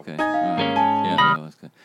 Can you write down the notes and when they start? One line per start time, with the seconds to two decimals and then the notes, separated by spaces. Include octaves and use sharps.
0.19 D#4 G#5 G#6
0.34 F5
0.58 G#2 G#3 A#3 C#4
0.76 G#5 A5
1.18 C#2 G3 B5 D#6 F6 A#6